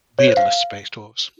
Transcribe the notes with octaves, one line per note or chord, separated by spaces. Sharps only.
C#5
C5
F5